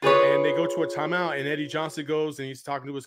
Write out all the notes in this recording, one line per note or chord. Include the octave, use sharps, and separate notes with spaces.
F4 G#4 B4 C#5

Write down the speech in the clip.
And they go to a timeout, and Eddie Johnson goes and he's talking to his